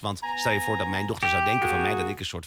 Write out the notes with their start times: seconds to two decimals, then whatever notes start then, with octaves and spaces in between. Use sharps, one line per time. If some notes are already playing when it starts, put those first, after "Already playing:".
0.23 B3 G#5 A#5
1.23 G4
1.60 A#3 F#4 G#4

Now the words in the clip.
Want stel je voor dat mijn dochter zou denken van mij dat ik een soort